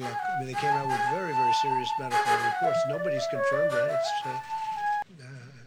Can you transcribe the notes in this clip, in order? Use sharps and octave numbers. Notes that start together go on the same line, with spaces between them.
G#5
F#5
G#5
A5
G#5
A5
G#5
G#5
G#5
F#5
E5
D5
E5
C#5
D5
D5
E5
G#5
A5
G#5